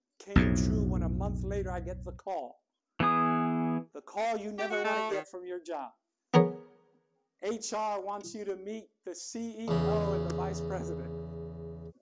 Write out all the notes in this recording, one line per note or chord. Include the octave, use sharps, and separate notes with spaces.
B1 F2 A2
E3 B3 G#4 D#6
G4
F#4
A3
D#3
B3 G#4 A#4 C#5
E2 C#3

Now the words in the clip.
came true when a month later I get the call the call you never want to get from your job. HR wants you to meet the CEO and the vice president.